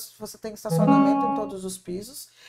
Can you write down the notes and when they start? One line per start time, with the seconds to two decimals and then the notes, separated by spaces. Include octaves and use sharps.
0.70 E3
0.79 G#3
0.87 C#4